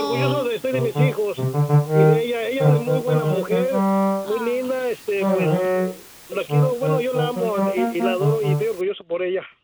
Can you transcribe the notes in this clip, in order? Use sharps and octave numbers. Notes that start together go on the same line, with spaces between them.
C3
C3
D3
C3
D3
D3
D#3
D#3
D3
D#3
D#3
D#3
F#3
F#3
G3
G3
F#3
D#3
F#3
D3
D#3
D#3
F#3
G3
A#3
A#3
D3
D3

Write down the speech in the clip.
orgulloso de, estoy de mis hijos y de ella. Ella es muy buena mujer, muy linda, este, pues, la quiero, bueno, yo la amo y, y la adoro y estoy orgulloso por ella.